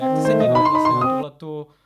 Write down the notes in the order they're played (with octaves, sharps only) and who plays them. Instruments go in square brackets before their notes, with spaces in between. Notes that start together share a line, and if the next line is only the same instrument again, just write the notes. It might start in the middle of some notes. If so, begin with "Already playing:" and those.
Already playing: [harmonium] C4
D#3
[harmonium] A3 [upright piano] C5
[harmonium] B2 [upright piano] D#5
[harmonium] D#4 [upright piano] B5
[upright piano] C6
[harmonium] D#4 [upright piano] B5
[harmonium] B2 [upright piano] C6
[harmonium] C4 [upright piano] D#6